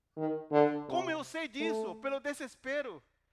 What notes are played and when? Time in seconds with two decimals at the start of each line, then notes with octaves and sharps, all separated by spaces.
0.17 D#3
0.52 D3
0.89 C3
1.60 A3